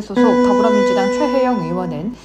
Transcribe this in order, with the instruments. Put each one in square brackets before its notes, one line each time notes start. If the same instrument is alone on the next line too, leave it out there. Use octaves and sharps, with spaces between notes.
[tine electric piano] B3 [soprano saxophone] B4